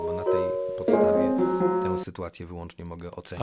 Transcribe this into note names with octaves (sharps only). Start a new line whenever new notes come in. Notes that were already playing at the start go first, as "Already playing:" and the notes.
Already playing: G#4 D#5 A#5
F#4 A#4 C#5
A#3
G#3 C#5 G#5 C6
C4
F#3
F#3 F#4 C5 F5